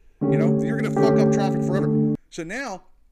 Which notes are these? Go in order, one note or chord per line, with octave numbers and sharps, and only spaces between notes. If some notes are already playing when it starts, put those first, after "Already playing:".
D3 A3 C#4 G4
D3 A3 C#4 G4
D3 A3 D4